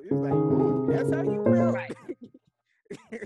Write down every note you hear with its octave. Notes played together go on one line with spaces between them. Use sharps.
C#3
D#3 G#4
C3
G#4
C3
C#3 A#4
C#3
G#3
A#2 C5
C5